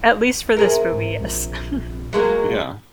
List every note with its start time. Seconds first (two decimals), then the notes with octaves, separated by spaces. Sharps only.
0.56 C3 G#4 A#4
0.93 G#2
1.21 A#1
2.13 F#3 G#3 A#3